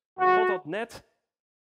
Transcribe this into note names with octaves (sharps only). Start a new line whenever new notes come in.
D#2 C#3 F#3 F#4